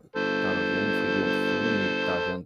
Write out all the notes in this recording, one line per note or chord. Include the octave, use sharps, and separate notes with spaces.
G1 A4 C5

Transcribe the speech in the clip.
estava vendo, fui ver um filme, estava vendo